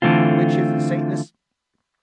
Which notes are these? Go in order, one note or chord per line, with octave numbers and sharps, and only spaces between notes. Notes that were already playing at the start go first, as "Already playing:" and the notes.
D3 E3 A3 C4 F4